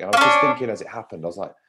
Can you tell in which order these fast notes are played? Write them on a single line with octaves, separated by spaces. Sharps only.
A#3 C#4 D4